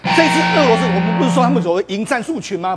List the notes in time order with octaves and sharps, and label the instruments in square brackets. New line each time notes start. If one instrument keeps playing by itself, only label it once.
[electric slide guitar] F3 G5 G#5 A#5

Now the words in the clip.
这次俄罗斯，我们不是说他们所谓赢战术群吗？